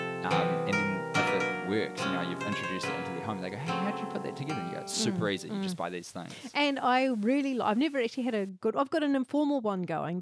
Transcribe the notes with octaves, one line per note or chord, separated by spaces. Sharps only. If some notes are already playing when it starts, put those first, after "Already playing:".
Already playing: C3 F3 C4 A4
C3 E3 G3 B3
A#4
B2 F#3 A#3 D4 A#4
B4
A#4
C3 F3 G#3 C#4
C5
C#5
C5
C#3 F#3 A#3 B4
C#3 F#3 A3 C4
G3